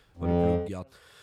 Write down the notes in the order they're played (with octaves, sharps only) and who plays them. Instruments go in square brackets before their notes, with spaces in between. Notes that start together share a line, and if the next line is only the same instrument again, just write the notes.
[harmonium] F2